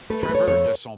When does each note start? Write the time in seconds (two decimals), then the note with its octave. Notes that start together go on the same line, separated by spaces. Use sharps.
0.10 A3 B4
0.23 B4
0.29 A3
0.35 C#5
0.47 F2 C#5